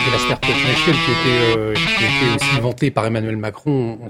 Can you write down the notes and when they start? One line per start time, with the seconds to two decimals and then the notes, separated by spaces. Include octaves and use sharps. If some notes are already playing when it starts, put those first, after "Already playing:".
Already playing: B2
0.43 C3
0.54 C#3
0.65 D3
0.76 D#3
0.93 E3
1.76 E3
1.87 A3
1.98 G3
2.09 C#3
2.42 C#3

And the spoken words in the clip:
Et la Startup Nation qui était, euh, qui était aussi vantée par Emmanuel Macron, on